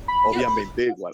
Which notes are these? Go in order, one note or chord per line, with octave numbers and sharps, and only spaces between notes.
B5